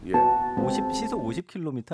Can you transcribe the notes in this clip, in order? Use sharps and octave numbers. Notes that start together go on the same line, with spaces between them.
B3 F#4 A5
G#3 C4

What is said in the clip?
예. 50 시속 50km